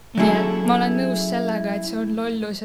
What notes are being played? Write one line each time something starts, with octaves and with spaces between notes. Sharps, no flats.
F#3 A#3 C#4 E4 G#4 A4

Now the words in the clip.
nii et ma olen nõus sellega, et see on lollus,